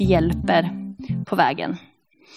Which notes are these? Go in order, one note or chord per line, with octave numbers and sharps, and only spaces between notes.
D2 C3 G3 C4
A3 D4
A3 D4
G3 C4
C4
C3 F3 A3